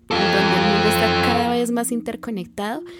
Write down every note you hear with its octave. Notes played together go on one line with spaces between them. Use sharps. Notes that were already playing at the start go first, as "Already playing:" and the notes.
F4 A4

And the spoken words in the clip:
donde el mundo está cada vez más interconectado